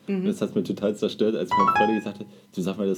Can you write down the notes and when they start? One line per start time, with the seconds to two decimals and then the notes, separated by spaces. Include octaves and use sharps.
1.51 B5
1.59 C#6
1.67 E6
1.76 G#5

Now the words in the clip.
Und das hat mir total zerstört, als meine Freundin gesagt hat, du sag mal, das